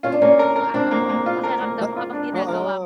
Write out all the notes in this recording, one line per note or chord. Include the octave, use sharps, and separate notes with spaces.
C#4 F4
D4
A#3 C#4
A#4
A#4
C4 D4
A#3
A#3
F4
A#4
A#3
A#3
F4
D4
A#3
A#4